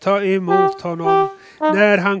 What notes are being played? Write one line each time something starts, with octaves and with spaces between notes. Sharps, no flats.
G4
G4
D#4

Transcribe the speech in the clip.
ta emot honom när han